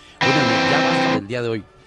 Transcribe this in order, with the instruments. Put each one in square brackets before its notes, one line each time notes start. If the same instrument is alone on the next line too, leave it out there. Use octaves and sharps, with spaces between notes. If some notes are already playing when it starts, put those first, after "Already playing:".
[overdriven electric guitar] E3 C4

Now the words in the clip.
Bueno, en el ya basta del día de hoy